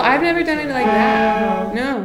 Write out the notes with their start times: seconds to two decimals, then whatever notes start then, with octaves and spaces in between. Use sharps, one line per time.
0.77 A3 G#5